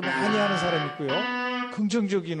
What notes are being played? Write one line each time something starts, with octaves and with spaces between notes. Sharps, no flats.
C3
F#4 D5
B3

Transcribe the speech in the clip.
많이 하는 사람이 있고요. 긍정적인